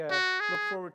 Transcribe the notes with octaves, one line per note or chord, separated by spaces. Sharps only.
F#4
G#4